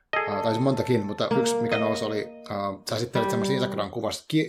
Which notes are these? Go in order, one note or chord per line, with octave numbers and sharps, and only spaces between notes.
G#4 A4 D#5
A#3
D#5
G3